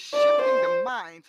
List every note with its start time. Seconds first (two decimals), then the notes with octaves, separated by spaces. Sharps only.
0.14 D5
0.42 C5